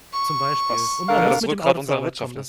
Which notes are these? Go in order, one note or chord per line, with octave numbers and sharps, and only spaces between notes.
C#6
D3 A#4 F5